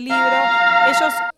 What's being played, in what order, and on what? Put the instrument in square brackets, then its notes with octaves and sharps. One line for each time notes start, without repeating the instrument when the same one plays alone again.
[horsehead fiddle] F5 A#5